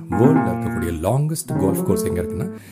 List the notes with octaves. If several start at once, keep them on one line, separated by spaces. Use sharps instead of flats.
A#2
C3
A#2
D#3
C#3
F3
F#3
A3